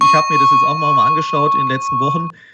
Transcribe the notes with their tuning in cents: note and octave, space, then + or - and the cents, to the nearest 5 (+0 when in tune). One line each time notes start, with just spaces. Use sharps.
C#6 -10